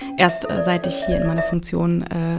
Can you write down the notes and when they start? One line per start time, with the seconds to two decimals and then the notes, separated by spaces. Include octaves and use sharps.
0.01 C#4
0.29 E5
0.43 E4 A4
0.57 D5
0.83 C#4 C#5
1.02 E5
1.12 D5
1.25 E4 A4
1.38 E5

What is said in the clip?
Erst äh, seit ich hier in meiner Funktion